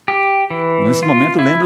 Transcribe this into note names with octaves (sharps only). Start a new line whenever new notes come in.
G4
E3
F4
E4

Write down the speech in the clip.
Nesse momento, lembro